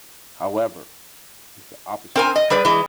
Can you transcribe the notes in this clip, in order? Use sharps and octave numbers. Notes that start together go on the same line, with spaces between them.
C4 A#4 G#5
D#5
G3 G#4 B4 D5
E3 G#3